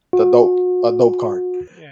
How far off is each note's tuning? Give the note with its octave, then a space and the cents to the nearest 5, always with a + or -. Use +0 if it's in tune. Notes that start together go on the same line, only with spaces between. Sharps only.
F#4 -35